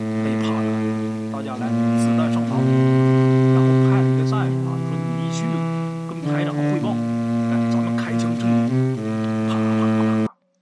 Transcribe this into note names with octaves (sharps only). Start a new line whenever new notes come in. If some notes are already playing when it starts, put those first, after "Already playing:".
Already playing: A2
A#2
C3
E3
D3
D3
A#2
A#2
A#2
C3
A2